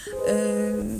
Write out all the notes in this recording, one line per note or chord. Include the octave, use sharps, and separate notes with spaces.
G#4
C5
B4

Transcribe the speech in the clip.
e,